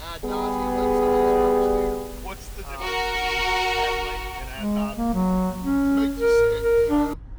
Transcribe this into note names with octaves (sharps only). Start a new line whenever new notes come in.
G3 B3 G#4
F#4 A#4
G#3
A#3
F#3
C#4
A#4
A#4
D4